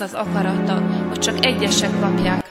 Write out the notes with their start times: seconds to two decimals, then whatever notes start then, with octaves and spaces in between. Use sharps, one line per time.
0.24 F2 F3 G#3 D4 F#4
1.58 A2 F3 G#3 C#4 F4
1.92 B3 D4